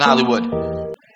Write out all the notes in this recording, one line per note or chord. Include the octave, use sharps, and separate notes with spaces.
A#3 B4 D6
E2 G4 A#4 D#5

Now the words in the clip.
Hollywood.